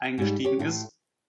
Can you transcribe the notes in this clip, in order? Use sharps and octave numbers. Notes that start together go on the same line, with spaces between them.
G#2 G3
G4 C#5
A2 F4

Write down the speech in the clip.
eingestiegen ist,